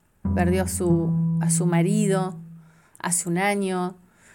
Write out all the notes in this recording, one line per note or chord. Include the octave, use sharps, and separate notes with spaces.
F2 G3
E3